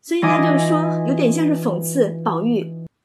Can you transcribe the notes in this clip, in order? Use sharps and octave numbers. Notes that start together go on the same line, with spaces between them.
E3 D#4 F4 D#5 G#5 D6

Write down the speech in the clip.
所以他就说，有点像是讽刺宝玉。